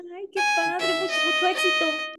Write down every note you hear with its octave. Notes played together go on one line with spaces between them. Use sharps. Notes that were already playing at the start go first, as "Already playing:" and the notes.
G#5
E5
D#5
D#5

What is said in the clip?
Ay, qué padre, Entonces, mucho, mucho éxito.